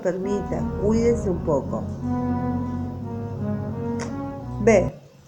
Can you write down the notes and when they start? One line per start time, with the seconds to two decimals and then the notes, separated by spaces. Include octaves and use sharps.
0.23 F1 D#2 C#3 B3
0.58 A#3
0.93 G#3
1.28 F#3
1.63 F#1 F2 C#3 G#3
1.99 B3
3.03 G#1 F#2 C#3 A#3
3.38 G#3
3.73 A#3
4.08 C#4
4.43 B1 B2 B3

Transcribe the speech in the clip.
permita, cuídese un poco. B.